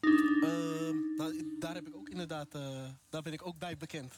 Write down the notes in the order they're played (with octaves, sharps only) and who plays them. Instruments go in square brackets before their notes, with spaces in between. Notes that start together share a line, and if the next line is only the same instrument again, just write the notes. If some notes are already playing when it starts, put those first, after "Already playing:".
[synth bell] D4 D#4